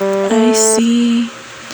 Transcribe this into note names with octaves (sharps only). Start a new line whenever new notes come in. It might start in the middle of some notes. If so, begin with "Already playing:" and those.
Already playing: G3
A3